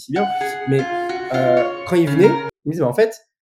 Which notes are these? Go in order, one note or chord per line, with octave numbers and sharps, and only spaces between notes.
F#5
G#4
F4
F#4
F4
C#5
C#3
A#4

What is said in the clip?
si bien, mais euh, quand ils venaient, ils me disaient, en fait,